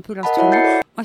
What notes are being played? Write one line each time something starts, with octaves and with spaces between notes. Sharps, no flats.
A#4 D#5 F#5 A5 B5
E4 F#4 C#5 E5 F#5 B5
G6 A6 C7 C#7
A4 D5 E5